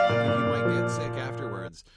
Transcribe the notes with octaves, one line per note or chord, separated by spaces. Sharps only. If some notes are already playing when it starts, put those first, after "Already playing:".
Already playing: D5 F5
A#2
A#2
A#2
F3